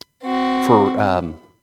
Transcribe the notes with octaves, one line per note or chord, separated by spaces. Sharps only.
C4 F#4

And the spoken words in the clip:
for um,